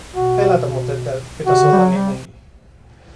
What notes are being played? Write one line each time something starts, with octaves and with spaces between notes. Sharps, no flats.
B2 F#4
C3 F#4
D3
G3
F#3
G3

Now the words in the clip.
pelätä, mutta että pitäisi olla niin kuin,